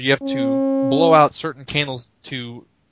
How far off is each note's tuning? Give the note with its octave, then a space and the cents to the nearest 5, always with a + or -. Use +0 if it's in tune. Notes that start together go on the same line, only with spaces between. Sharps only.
C#4 -40